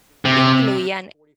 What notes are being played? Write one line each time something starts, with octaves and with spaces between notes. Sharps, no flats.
C3